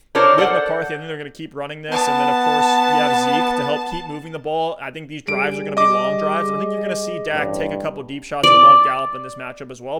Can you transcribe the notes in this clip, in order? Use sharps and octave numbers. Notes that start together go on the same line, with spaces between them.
D4 F4 A4 A#4 C5 C#5
A4 C5 D5 F#5
B3 A5
G3 G#4 D7
D#5 D6
A1 G2
D5